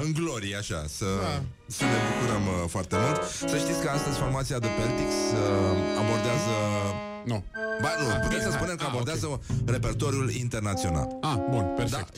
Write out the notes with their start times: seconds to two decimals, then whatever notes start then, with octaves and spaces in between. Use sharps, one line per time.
1.81 D2 G#3 B3 C#4 F#4 C#5
2.92 F#2 F3 A4 B4 D#5
3.42 E3 C#4
3.92 D3 D#3 F#3 G#3 C#4
4.63 G#3 D4 E4 F#4
7.55 A3 G6
9.50 A1 C3
10.73 C4
11.33 C#4 F4